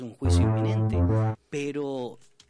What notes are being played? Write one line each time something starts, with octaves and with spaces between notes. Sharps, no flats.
F2
A2
F2
A2